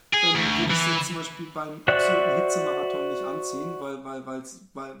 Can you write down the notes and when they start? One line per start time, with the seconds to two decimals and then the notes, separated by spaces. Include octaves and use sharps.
0.13 G#4
0.35 D2
0.70 E3
1.88 F#4 C5 D5 E5 F#6